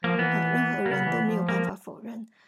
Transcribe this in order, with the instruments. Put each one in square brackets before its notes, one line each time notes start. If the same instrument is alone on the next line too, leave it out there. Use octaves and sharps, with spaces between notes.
[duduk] F3 [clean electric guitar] A#3
[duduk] E3 [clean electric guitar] B3
[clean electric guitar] A#3
[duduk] C#3 [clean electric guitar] B3
[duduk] E3
F3
[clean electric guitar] A#3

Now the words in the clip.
呃，任何人都没有办法否认。